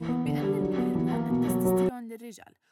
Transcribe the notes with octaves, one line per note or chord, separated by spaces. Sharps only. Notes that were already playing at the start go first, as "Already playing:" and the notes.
Already playing: E3 A#3
B3
D3
G3
F#3
B3
E3
A#3
B2
F#3
F#3